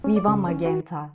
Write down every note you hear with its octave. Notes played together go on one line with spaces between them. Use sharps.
C#4
D5
C#3
C#4
F#4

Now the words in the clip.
Viva Magenta.